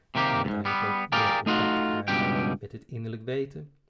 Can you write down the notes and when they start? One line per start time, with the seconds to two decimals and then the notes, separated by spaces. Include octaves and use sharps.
0.15 C3 D#3 A#3 G4
0.45 D2 G#2
0.65 G3 B3
1.12 G4 G#4 A#4 D5 F5 G5
1.46 A3 D#4 F4 F#4
2.08 C#2 G2 B2 G4 G5